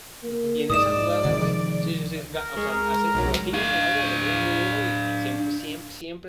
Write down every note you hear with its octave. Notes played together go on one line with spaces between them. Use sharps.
A#3
G#2 G#3 D5 D#6 E7
C3 D#3 F3
A#4
G#3 G#4 C#6
A#5
B1 F#3
D4 F5